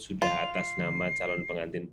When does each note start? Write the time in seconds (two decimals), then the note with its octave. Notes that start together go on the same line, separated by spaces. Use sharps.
0.22 F4 F7
0.55 C7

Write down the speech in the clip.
sudah atas nama calon pengantin